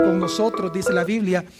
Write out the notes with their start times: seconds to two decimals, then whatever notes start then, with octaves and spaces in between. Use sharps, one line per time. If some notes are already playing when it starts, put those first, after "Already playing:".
Already playing: E4 B4
0.23 G#4
0.54 G#4
0.86 B4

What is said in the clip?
con nosotros, dice la Biblia